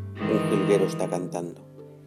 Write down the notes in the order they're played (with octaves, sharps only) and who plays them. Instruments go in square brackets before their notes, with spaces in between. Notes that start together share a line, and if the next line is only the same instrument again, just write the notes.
[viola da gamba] D#3 E3 G#3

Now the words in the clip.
un jilguero está cantando.